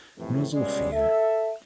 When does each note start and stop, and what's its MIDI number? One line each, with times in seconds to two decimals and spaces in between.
0.18 0.47 41
0.18 0.47 45
0.18 0.47 48
0.18 0.47 52
0.53 0.92 37
0.53 0.92 47
0.53 0.92 55
0.53 0.92 56
0.53 0.92 61
0.53 0.92 74
0.93 1.53 69
0.93 1.53 76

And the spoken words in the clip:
Nur so viel.